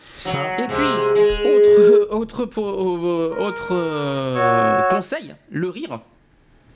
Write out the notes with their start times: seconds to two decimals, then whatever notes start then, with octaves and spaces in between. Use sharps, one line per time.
0.25 F#3
0.69 C3 G#3
1.15 G#3
3.31 A#4
4.35 F#4 C#5 C#6 E6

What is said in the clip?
Ça. Et puis, autre, autre, autre euh, conseil, le rire.